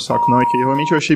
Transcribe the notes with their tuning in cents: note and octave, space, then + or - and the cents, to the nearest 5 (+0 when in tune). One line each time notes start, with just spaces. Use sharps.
A#5 +30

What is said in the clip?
saco, não, é que realmente eu achei